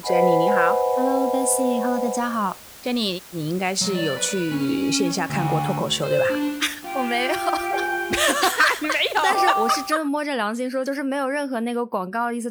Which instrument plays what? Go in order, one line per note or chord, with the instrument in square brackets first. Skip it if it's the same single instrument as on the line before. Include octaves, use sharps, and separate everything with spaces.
[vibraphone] B4 C5 D#5 F#5 G#5 B5
[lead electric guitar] F#3
D5
B4
C#4
D2
C5
D4
[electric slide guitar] F4 [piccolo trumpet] G4 [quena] G5
[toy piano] G4 G#5 [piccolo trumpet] G6
[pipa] G4